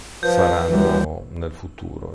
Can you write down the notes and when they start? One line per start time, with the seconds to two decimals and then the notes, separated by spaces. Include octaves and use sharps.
0.23 F3 B4 G6
0.70 F#2 E3 G3